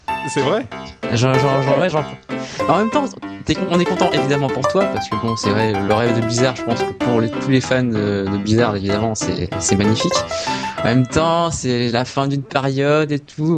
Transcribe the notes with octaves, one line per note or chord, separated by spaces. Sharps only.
C2 A5
C3 A3 C4
C2
C3 A3 C4
C2 A4
C3 A3 C4
C2
C3 A3 C4
G2 C5
G3 C4
G2
G3 C4
C5
G2 A4
E4
G4
E4
G3 C4 G4
A4
G2 A4
D5
G3 C4 E5
G5
C2 C6
C6
C3 G3 C4 C6
A5
C2 G5
G5
C3 G3 C4 E4
E4
C2 E4
E4
C3 G3 C4
G4
C2 D4
C3 G3 C4
E2
C3 E3
E2
C3 E3
E2 E4
C3 E3 D4
E2 E4
G4
C3 E3 A4
C5
C5
E2 D5
E5
C3 G3 A5
A5
E2 E5
C3 G3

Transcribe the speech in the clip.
C'est vrai? Ouais, En même temps, on est content évidemment pour toi parce que bon, c'est vrai, le rêve de Blizzard, je pense que pour les, tous les fans de, de Blizzard, évidemment, c'est, c'est magnifique. En même temps, c'est la fin d'une période et tout.